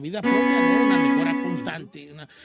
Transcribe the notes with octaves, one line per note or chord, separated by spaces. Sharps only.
B3 C#4